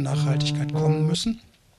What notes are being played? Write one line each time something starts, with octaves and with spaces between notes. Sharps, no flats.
D3
D#3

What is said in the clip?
Nachhaltigkeit kommen müssen,